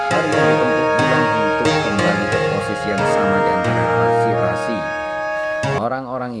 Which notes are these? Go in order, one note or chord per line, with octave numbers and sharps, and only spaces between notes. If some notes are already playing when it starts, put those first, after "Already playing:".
Already playing: G#4 F5 G#5
F3
D#3 D#4 A#4 C#5 G#5
D#3
D#3 G#4 C#5 F5 G#5
F3
D#3
C#3 A#3 D#4 A#4
A#2
D#4 C#5 G#5
C#3